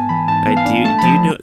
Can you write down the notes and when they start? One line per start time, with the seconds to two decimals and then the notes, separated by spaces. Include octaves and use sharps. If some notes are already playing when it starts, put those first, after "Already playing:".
Already playing: G#2 B3 G#5 A5
0.09 E3 B5
0.28 G#2 A5
0.47 B3
0.57 F5
0.65 D4
0.85 A3 A5
0.98 B5
1.03 F3 A5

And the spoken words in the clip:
I do. You, do you know?